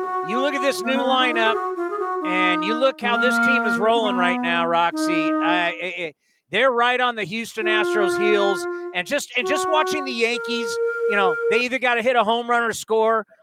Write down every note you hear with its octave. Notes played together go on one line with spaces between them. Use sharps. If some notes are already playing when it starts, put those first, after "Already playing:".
Already playing: F#4
A#3
B3
C#4
D#4
F4
G#4
F#4
F4
G#4
F#4
D#4
G#3
A#3
C#4
B3
D#4
F4
F#4
A#4